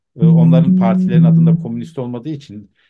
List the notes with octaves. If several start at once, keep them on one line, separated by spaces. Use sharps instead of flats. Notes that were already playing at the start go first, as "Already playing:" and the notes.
E3
F#3
E3